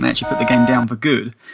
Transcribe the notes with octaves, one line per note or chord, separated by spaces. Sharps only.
D#4 F#5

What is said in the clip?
they actually put the game down for good,